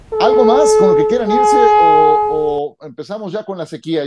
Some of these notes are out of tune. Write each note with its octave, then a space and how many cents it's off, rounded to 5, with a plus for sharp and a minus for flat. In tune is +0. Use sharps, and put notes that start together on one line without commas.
A4 -30
G#4 +25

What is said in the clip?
¿algo más con lo que quieran irse o, empezamos ya con la sequía?